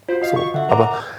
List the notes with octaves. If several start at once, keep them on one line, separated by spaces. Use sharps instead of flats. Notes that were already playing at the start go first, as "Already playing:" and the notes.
F4 F#4 C5
D#5 F5
C#6
D3 E5 F#5
A#4 A#5 D6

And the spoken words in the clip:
So. Aber